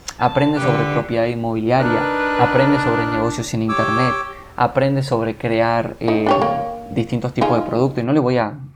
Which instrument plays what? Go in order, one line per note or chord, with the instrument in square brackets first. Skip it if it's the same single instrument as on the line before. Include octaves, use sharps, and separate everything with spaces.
[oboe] A5
[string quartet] D3 G4 [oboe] B4
[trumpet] D4 [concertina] D#4 A#4 F#6 [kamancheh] B4
[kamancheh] G4 [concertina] C#5 D6 E6
[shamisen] D#4
D4 G4 C#5
A#3
D#4 F4 G#4